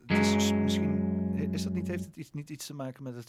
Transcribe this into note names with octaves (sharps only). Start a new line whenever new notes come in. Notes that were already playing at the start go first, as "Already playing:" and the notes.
F#2 F#3 G#3